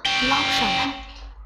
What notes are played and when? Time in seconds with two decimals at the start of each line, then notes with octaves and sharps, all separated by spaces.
0.06 C#4 G5